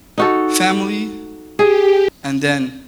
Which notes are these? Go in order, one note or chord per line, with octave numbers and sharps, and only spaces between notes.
D#4 F#4 A4
G4 G#4